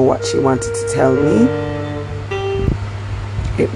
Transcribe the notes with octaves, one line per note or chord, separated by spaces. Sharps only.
A#4
D3
G4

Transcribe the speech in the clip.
what she wanted to tell me. It